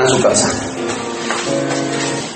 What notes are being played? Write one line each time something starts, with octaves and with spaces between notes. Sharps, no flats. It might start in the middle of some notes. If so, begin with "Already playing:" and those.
C3
G3 A3 D#5 F#5
A#3 B3 F4 G4
C6
C#3 E3
A#4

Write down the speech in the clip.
a su casa.